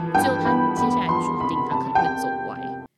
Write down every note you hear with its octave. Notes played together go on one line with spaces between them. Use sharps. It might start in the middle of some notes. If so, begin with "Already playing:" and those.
Already playing: E3 F3
G2 G5
B3 B5
E2 B5
F3 C6
C3 B5
C3 A5
G5